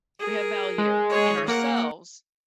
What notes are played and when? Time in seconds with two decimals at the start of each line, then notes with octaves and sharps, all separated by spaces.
0.20 G#4 A#4
0.78 G#3
1.09 G#4 C#5
1.48 A#3 A#4 F#5